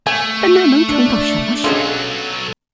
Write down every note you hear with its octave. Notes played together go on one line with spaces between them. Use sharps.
A3 G#5
D4 D5
B1 F#3 G#3 C#4 F4 A4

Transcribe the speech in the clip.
但那能撑到什么时候？